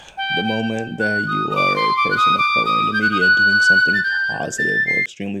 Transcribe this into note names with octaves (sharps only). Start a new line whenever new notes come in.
G5
G5
F#6
D#6
D#6
D6
C6
D6
F#6
D#6
D6
D#6
G6
F#6
D#6
F#6
A6
G6
A6
C7